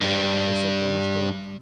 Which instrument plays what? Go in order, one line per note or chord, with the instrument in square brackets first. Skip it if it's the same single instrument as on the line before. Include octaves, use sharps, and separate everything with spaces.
[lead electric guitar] G2 G3